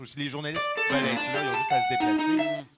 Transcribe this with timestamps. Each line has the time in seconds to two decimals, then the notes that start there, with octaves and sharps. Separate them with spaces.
0.56 D5
0.77 A4
0.90 C4
1.02 A#2
1.17 D4
1.34 G4
1.54 A5
1.71 F#5
2.00 D#4
2.19 D#4
2.39 E5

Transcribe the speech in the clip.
Ou si les journalistes veulent être là, ils ont juste à se déplacer.